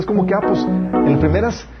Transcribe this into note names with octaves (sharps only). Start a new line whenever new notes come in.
F#3
B3 D#4 F#4 A4
F#3
B3 D#4 F#4 A4
E2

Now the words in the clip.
es como que, ah, pues, en las primeras